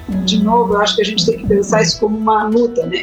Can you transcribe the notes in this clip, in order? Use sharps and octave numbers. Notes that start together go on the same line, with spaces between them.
F#3
E3
F#3
E3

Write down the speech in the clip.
De novo, eu acho que a gente tem que pensar isso como uma luta, né?